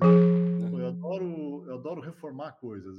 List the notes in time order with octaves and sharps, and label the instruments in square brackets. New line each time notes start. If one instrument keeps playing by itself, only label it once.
[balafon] F3 G#4